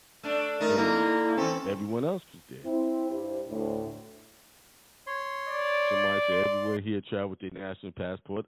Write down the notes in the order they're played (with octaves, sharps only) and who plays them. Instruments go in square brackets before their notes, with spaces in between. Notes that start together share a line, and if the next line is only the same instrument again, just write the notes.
[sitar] A3 D4
[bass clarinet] A3 [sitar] D#4 [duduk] A#4
[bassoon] D3 [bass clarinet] A#3 [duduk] E4
[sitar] E3 A4 [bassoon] C4 [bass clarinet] C#4
[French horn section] C4 E4
G2 E4 G4 C5
D2 A2
[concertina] C#5 C6
[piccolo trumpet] D5
[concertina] C6